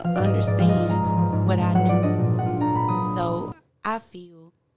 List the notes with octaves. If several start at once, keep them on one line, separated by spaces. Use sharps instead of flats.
F3 F5
G#2 D5
D#5
G#3
G#2 D5
F3 F5
D#5
G#2
G#3 A#5
G#2
F3
G#2
G#3
G#2
F#3 F#5
F4 D5
D4 D#5
A#2
F#3
F#5
F4
D4 A#5
A#2 B5
F#3 D#6